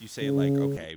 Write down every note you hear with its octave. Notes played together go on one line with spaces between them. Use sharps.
C#3